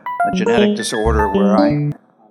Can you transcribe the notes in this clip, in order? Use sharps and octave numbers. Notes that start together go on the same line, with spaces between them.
B5
F5
F#3
A#4
G#3
A6
G#6
C#2
A5
G3
D4
D3